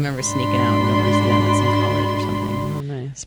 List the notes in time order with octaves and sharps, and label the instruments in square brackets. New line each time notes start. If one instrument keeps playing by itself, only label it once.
[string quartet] G#2 G#3 D4 F#4 B5 C6